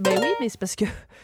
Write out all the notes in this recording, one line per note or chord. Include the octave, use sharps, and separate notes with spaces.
C5
A4
F5
A#4